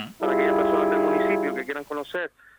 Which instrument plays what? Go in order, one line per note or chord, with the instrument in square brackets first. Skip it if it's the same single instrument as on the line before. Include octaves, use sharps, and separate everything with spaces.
[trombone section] G3 E4 F4 G#4